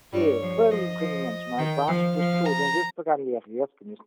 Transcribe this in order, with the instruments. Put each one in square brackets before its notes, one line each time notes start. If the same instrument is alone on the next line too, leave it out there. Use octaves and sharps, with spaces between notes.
[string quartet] G2 G3 [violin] C#5
[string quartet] F3
[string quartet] F3 [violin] D#5
[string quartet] F3
[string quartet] D#3 [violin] G5
[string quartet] F3 [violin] F5
[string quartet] F3 [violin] F5
[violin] A#5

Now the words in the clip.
É, para os rendimentos mais baixos, as pessoas, em vez de pagarem IRS, que neste